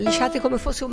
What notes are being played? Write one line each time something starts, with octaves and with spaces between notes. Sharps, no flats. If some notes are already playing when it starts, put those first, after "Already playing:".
E4